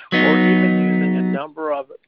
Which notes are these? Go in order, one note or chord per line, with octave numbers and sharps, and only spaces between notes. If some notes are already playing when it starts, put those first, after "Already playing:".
F#3 B3 D#4